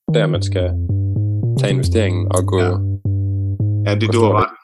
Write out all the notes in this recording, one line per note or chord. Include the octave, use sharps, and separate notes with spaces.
D#3
G2
F2
G2
G#2
A#2
C3
C3
F2
G2
G2
G#2